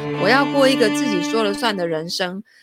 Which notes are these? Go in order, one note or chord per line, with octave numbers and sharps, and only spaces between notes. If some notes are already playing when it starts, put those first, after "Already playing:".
Already playing: D3 A3
D4